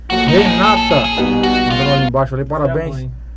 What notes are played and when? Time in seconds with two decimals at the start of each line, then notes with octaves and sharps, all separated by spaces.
0.10 A#2 F#3 A3 F#4
0.28 D#4
0.38 A4
0.45 G#4
0.63 A4
0.77 A4
0.91 G#4
1.04 G#4
1.16 B2 G3 B3 D#4
1.43 F#4
1.70 F4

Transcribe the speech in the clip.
Renata, mandando ali embaixo ali, É parabéns.